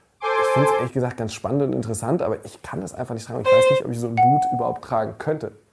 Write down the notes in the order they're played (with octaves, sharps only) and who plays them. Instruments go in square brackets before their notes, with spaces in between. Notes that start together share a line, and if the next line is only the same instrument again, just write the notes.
[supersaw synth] A4 C5 G#5 C6 D6
[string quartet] C5
[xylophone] F#5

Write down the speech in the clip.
ich finde es ehrlich gesagt ganz spannend und interessant, aber ich kann das einfach nicht tragen. Ich weiß nicht, ob ich so ein Boot überhaupt tragen könnte.